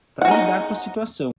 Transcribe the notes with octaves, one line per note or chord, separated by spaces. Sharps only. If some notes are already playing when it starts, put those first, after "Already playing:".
D#4 F#4 G#4 D#5 F#5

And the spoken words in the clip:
para lidar com a situação.